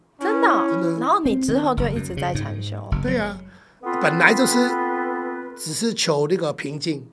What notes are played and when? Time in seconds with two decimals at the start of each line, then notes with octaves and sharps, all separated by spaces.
0.21 C#4 E4
1.26 C4
1.48 D#3
1.77 F#1
1.95 F#2
2.17 C#3
2.35 G#2
2.91 F#1
3.07 F#3
3.83 B3 C4 F4 A4 B4